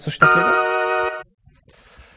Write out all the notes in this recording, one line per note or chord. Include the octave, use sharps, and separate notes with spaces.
F#4 A#4 D#5 D#6 F6